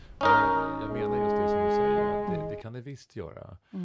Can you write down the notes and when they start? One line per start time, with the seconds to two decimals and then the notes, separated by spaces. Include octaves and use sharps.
0.21 C#4 D#4 A#4
0.90 G#3